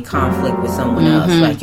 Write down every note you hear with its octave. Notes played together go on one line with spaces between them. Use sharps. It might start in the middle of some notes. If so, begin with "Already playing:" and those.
F2 F#3 G3 A3 C4 A#4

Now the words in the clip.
conflict with someone else, Mhm, like